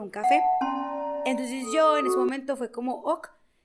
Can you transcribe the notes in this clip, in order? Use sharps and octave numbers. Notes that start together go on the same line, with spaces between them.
E5 F#5 A5
C#4 D5 A5 A#5 C6
A4 D#6
F#4